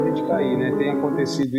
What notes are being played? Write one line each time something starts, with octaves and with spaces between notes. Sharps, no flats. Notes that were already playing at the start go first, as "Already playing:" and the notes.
Already playing: D3 G3 C4 A4 B4
D#4
G3
D3
G#3
C#4
E3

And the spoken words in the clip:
gente cair, né? Tem acontecido